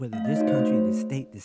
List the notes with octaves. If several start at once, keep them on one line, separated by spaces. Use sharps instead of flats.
A3 F5
D#5
D#4 F#4 C#5
C5
A3